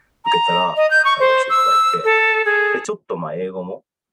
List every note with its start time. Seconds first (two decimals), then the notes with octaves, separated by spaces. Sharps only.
0.25 A#5
0.77 D#5
0.91 G6
1.05 C#6
1.20 C5
1.50 E6
2.04 A4
2.45 G#4